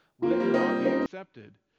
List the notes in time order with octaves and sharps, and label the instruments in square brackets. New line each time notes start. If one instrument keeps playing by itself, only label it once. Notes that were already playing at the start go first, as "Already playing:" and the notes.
[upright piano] A#3 [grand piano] F4
[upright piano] C4
G3 A#3
[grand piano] G3 [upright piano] C4 D#4
[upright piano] C4 D#4 [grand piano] C#4